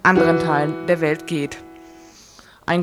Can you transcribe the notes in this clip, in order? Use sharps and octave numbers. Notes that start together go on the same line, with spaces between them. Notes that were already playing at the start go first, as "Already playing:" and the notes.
E3 F#4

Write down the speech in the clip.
anderen Teilen der Welt geht. Ein